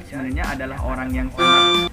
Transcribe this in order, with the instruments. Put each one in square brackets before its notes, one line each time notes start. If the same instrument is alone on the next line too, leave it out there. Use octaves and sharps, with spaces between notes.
[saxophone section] F3 [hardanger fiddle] D6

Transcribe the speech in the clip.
sebenarnya adalah orang yang sangat